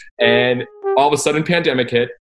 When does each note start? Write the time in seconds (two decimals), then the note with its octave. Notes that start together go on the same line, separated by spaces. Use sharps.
0.21 G#4
0.84 G4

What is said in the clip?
And all of a sudden, pandemic hit.